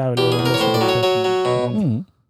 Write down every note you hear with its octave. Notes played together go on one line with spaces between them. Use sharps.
E2 G4
G#4
E2
A#4
C#5
A2 C5
D5
F#3
C#5
F#3 C#5
F#3
B2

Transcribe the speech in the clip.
er vel den beste kvaliteten man Mm.